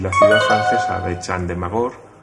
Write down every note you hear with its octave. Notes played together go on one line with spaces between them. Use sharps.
C#6
D#5
F#6
C5
F#5